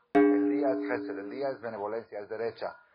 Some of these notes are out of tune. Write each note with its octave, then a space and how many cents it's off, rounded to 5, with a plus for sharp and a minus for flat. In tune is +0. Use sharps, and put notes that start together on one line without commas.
D4 +0 G#4 -15 F5 +0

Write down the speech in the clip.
El día es gesed, el día es benevolencia, es derecha.